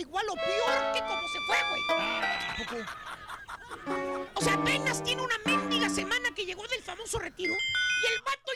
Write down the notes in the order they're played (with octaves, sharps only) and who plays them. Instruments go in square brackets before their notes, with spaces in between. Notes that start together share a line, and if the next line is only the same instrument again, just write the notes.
[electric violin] C#5 E5
[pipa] A3 C#4
[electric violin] D6
[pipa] C5 F5 G#5
E4 D#5
[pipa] F5 G5 [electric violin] B6
[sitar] C#4 F#4
G2 D#3 D4
F#2
[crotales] C7
G7
F#6
D#7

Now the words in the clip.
igual o peor que como se fue, güey. Ah, O sea, apenas tiene una mendiga semana que llegó del famoso retiro y el vato